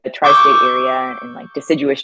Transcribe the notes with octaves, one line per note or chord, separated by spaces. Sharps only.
C#6 D6 E6 G6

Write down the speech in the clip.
the tri-state area and like deciduous